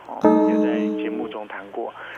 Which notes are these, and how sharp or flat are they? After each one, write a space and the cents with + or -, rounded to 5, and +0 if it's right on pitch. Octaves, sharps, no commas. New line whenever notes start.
G3 +0 D#4 +0 A4 -30